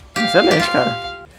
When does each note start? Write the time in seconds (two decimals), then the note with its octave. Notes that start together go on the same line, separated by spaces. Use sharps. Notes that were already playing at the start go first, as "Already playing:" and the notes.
0.16 G4 F5
0.51 G4
0.59 F4 F5